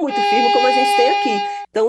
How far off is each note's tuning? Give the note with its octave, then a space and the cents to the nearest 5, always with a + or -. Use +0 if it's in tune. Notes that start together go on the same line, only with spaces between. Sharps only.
G#4 -35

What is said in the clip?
muito firme, como a gente tem aqui. Então,